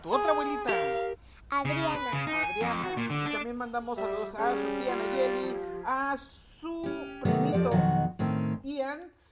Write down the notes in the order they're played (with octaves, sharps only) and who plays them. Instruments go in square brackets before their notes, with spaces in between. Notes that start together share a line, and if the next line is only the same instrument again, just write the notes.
[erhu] G#4
[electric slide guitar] G4 A#4 [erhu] F5
[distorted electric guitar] C#3
B4
C#3
D#4
G#5
F2
F#4
A#2
D3
D4
[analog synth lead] G3 [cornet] E5
[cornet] G3 [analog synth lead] C#4 [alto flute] G#4
[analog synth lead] F4 [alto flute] G4
[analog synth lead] F3
[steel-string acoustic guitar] C#4 G4
C3 D#3 F#3 A3 B3
F2 F3 G4 D5
F2 B2 D#3 F#3 F#4
A2 D#3 C4 C#4